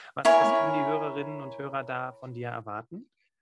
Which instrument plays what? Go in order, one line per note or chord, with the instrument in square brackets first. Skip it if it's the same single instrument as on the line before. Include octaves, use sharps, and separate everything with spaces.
[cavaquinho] E4 A#4 C#5 G#5